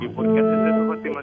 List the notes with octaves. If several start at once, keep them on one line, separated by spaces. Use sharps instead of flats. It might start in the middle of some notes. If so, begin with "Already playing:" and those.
A3 E5